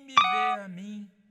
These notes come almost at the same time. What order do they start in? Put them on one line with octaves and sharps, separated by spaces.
D6 D#6 F#5